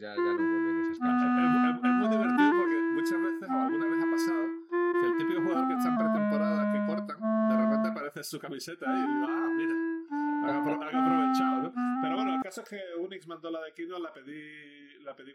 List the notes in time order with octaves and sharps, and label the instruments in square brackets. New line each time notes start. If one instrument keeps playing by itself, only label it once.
[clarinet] F4
E4
B3
B3
A3
B3
D4
F4
E4
C4
E4
F4
F4
E4
E4
C4
B3
A3
G#3
A3
C4
D4
E4
D4
C4
B3
C4
C4